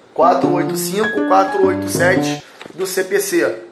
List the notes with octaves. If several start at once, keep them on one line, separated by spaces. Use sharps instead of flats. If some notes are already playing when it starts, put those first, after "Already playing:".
C4
D3
F3
G#6
D4
G#5
G2
G#1
D3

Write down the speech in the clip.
485, 487 do CPC.